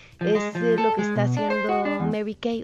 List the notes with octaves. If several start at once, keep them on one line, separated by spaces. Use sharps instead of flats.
F3
G#3
F3
A4
G#3
B2
D4
C5
F#4
D4
E2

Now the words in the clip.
es eh, lo que está haciendo Mary Kay.